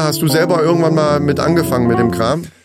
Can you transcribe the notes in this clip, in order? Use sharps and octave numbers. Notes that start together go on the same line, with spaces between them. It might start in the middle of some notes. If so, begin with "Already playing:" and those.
Already playing: E4
D3
C4 D#4
D3
C#3 F4
F#3
F2
C#3
F2 E4
F#3
F2 F4
F#4
F2 F4